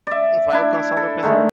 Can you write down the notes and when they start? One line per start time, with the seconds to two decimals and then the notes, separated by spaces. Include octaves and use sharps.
0.07 D5 E5
0.53 D4 E4
0.97 A4
1.23 D3 D#3 G#3 A3